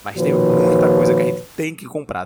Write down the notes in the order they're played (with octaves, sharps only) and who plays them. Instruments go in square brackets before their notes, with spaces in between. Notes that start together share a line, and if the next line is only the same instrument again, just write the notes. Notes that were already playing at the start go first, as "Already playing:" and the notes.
[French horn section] A#2 D#3 F3 F#4 B4 C#5